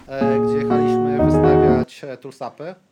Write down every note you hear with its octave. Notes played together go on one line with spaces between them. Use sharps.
A#2 G#4
A#2 F#4
E2 D#3 D#4
G#4
F#4
A#2